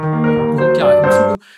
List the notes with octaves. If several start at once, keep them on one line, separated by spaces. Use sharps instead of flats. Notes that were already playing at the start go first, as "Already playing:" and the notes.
Already playing: D#3
A#3
A#4
D#2
F#3 C5
G2 D5
G2 C5